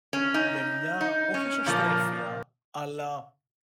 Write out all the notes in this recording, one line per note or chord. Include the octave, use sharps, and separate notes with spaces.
C#4
D#4
D#4
C#4
A#2 F3 A#3